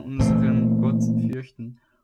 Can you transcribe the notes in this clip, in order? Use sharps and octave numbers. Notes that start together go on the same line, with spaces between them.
A#2 E3 A3 C4